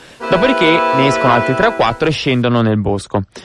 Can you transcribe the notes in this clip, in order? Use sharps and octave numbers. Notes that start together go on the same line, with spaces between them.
A#3 C4 E4 G4 A4 B4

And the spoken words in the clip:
Dopodiché ne escono altri 3 o 4 e scendono nel bosco.